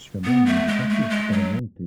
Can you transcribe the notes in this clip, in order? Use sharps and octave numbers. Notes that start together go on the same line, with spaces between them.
B3
A3
G#3
A3
G#3
F#3